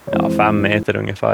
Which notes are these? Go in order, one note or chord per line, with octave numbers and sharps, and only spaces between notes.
C#5
F2 E3 G#3 C5
E3 G#3